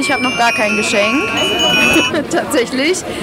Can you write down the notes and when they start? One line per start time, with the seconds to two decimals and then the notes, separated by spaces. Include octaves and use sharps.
0.01 C#6 D7
0.24 F7
0.35 F6
0.47 D#7
0.69 F6 E7
1.02 C#6
1.37 C#6 F#7
1.59 F#7
1.70 F#6 D#7
1.82 E7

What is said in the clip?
Ich habe noch gar kein Geschenk. Tatsächlich.